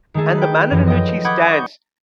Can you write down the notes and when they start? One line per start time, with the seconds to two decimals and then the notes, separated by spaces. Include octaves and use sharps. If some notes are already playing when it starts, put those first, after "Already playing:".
0.14 D#3 G#3 A3 G#4 A4
0.38 B4 G5
0.71 F#2 E3 F3
0.87 D#5 G5
1.24 F#5 B5 D6 D#6 G6 G#6
1.50 C#6 G6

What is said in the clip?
and the manner in which he stands